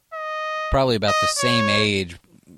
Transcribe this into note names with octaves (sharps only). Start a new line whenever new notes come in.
D#5
D#5
C#5